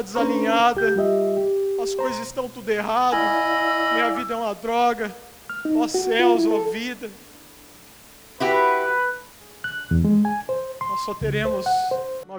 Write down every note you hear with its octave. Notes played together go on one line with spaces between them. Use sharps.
C#4 D4 B4 C5 A#5 C#6
C#2 G4 G6
G3 F4 G4 D#5 E5
G4
C5 A#5
E4 D5 D#5 F5 G#5 B5 E6
F6
D#4
F#4
F4
E4
A4
E4 F#4 G4 B4
F#6
E2
G#3
G#5
C5
C6
C#2
C5
F#5
C5